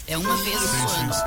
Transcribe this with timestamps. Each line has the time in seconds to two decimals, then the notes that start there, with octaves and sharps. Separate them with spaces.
0.24 C5
0.54 B3
0.79 A5
1.10 E5